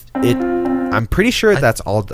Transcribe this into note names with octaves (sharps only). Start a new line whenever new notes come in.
C4
F4
C4